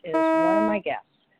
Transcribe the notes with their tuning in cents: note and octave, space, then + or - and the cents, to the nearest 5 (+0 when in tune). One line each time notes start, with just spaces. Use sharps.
E4 -40